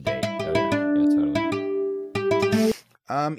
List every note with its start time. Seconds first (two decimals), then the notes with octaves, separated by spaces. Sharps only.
0.07 E4
0.23 E4
0.40 G4
0.55 E4
0.72 D4
1.35 E4
1.52 G4
2.15 G4
2.31 E4
2.42 G4
2.52 A3